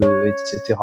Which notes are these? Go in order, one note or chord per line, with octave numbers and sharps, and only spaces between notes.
C#5